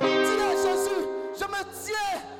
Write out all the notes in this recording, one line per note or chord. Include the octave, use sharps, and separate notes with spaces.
C4 D#4 G4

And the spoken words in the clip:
Dis à Jésus je me tiens